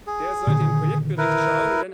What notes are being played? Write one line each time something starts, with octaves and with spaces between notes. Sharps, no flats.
G#4
A#2 D3 D#3
E4 A#4 B4